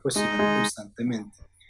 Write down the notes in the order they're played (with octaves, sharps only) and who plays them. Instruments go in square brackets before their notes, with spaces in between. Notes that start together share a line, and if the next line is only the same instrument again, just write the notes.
[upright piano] G#3 [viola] D#4
[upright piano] G#3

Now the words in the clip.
cuestionando constantemente.